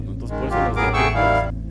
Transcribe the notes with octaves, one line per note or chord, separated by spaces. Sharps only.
D#3 G#3
B2 F#3 F4 G4
F#2 A2 B3 G#4 A#4 D6
A3 B3 G#4 G5 C#6 E6
D#3 G3 E4 F5